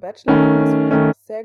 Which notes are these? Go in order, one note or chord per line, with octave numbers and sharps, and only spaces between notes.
D#3 A3 C#4
D#3 A3 C#4